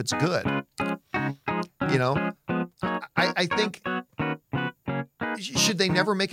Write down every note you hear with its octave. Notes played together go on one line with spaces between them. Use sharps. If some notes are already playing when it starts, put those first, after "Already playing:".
B3 D#4 G#4
C#3 G#3 C#4 F4 B4
F3 G#3 C#4 G#4
C#3 G#3 D#4 F#4
F3 G#3 D#4 G#4
D#3 F#3 C#4
F3 G#3 C#4 G#4
F3 G#3 B3
F#3 A#3 D#4 G#4 C#5
F3 B3 D#4 A#4 C#5
F#3 B3 D#4 A#4 C#5
F#3 B3 F#4 C#5
D#3 A#3 C#4 F#4 B4
C#3 F3 B3 F#4 B4
C#3 F#3 A#3 C#4 G#4
A#3 D#4 G#4 B4
C#3 F3 G#3 D#4
D#3 G#3 D#4